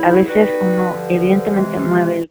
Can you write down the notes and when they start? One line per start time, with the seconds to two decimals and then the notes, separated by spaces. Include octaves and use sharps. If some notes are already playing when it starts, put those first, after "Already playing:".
Already playing: E2 C#3 F#3 E4
0.27 G3 B3 D#4 F#4 B4
0.90 G2 D3 F3
1.53 C3 E3 G#3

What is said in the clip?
a veces uno evidentemente mueve el